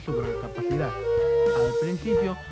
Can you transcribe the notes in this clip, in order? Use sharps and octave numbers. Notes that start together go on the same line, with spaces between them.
A#4
G4
A#4
G4
F4
G4
A#4
A#4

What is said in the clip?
su gran capacidad. Al principio